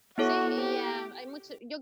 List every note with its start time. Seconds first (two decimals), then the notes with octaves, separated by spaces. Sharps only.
0.18 B3 E4 F#4 A4 C#5
0.61 G4